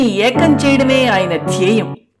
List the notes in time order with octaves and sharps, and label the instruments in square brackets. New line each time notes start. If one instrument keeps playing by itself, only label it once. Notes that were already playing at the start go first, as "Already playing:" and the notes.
Already playing: [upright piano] C#3
G2 D3 A3 C#4
C#5
D5
C#3 F#3 C#4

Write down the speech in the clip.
ఏకం చేయడమే ఆయన ధ్యేయం.